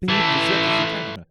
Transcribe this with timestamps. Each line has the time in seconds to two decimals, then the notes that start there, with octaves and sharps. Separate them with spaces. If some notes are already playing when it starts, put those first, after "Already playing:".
0.08 E3 A3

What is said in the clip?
Sonst hört dich hier keiner mehr.